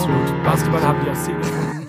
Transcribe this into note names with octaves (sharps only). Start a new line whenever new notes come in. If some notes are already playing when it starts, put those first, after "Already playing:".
Already playing: D#2 A#5
C#3 F3
D#2
C#3 F3